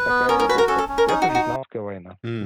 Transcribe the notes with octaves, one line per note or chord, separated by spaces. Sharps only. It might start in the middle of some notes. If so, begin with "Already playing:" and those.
Already playing: B4
B3
C#4 A#4
A#4
F#4 B4
A#4
C#4 A4
A4
C#4
A#4
D#4 G#4
F#4
D#4
F#4